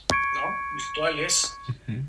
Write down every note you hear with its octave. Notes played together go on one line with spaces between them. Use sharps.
C#6 G#6 C#7 D7